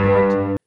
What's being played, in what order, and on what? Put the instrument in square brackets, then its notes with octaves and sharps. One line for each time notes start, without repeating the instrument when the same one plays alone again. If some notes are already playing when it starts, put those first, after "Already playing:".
Already playing: [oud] G2